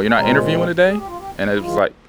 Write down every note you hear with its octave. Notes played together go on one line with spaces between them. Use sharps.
G#4
A#2 G#3 C4 A#4
G#4
G4
F4
G4
E4
E3 G#3 F4